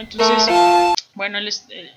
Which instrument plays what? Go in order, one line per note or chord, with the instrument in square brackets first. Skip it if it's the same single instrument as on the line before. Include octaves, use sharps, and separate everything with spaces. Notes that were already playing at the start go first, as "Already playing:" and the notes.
[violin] A3 [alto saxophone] A#4
[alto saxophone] F4 [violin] A5